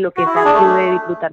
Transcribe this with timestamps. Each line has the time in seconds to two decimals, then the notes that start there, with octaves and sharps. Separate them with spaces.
0.17 F#4
0.26 E4
0.35 G#4
0.45 D4
0.54 A3